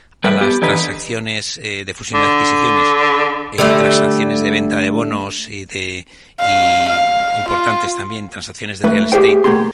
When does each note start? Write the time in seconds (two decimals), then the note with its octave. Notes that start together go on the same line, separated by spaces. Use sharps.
0.24 G3 A3 A#4 B4
0.41 B3 G4
0.62 D3 E3 D#4 G4 B4
2.14 D3
3.58 D3 G3 A3
6.40 F5
6.89 F5
7.48 F4
8.84 A3 B4
9.12 A3 G4 G#4 C5 G5
9.44 B1 A3 A#3 G4 G#4 C6